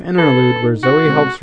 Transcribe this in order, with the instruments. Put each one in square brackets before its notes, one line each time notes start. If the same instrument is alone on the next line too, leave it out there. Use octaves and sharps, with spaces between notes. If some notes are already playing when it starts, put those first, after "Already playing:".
[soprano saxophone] A4 [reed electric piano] B4 B5 G#6
[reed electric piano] D#4
[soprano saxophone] F#4
[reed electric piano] B2 G#3 C4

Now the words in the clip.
interlude where Zoe helps